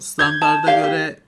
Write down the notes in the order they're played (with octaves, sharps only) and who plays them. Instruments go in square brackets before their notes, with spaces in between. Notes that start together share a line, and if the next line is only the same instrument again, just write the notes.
[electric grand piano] G6 G#6
[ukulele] A5
G4 D5 F5
G4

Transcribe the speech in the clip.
Standarda göre